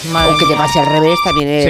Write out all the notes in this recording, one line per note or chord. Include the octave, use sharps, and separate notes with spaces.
D6
A#5
D6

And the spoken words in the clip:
madre O que te pase al revés también es.